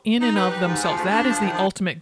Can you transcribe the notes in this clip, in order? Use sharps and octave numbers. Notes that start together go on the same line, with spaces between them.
D#4
B4
G4
G#2
F3
D2
D4
F3
D#3
F3